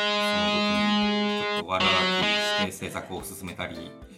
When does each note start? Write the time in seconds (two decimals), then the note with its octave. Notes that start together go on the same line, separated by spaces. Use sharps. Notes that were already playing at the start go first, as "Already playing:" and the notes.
Already playing: G#3
1.81 F#3
2.23 G#3